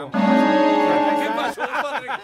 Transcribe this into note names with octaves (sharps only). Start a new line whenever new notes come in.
G3 A3 C4 D4 D#4 G#4 C#5